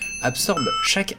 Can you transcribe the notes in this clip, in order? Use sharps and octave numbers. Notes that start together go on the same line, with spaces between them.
E7
E6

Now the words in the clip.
absorbe chaque